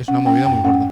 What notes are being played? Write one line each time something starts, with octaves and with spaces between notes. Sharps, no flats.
C#4 F#5
C#4 G5
F#2 G5
C#4 F#5